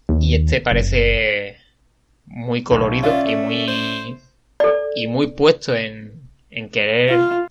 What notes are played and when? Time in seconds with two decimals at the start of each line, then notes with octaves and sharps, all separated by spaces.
0.09 D#2
0.71 F#1
2.71 B1
3.03 C#4 F4 D5 E5
3.26 A3
3.67 C5
4.60 A4 D5
7.09 F4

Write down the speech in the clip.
Y este parece muy colorido y muy y muy puesto en, en querer